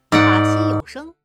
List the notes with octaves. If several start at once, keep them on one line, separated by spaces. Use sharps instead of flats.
G#2 D5 F#5